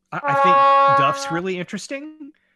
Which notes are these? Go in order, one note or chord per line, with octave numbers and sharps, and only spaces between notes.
C#4